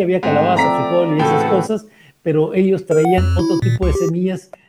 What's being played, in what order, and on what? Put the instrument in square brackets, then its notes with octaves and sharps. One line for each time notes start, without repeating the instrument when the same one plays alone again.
[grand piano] G#2 [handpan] A3 C4 F#5
[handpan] F3 C4 A4 [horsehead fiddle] D5 [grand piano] A#5 B6
[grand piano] A2 C#3 G5 [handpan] E3 F#4 [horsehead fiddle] A4 F#5
[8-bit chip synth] A#4
F#5
F2
E4
A#2
C#2
G4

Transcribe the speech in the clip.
había calabaza, frijol y esas cosas, pero ellos traían otro tipo de semillas